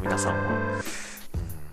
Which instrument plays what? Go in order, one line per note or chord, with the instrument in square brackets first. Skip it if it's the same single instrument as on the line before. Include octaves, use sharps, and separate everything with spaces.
[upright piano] G2 [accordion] C5
[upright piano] G2
A3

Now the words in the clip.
皆さんは。